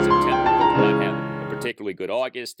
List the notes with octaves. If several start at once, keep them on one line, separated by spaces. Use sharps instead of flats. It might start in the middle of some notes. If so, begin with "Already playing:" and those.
Already playing: C#2 C#3 F3 F6
C6
G5
A5
A#5
C#3 E3 G#3 C#4